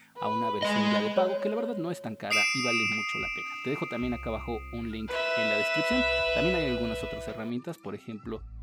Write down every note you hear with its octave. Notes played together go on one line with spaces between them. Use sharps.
B4
G#3 B4 D#5
C#5
D#6 C7 D7 E7
B4 E5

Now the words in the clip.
a una versión ya de pago que la verdad no es tan cara y vale mucho la pena. Te dejo también acá abajo un link en la descripción. También hay algunas otras herramientas, por ejemplo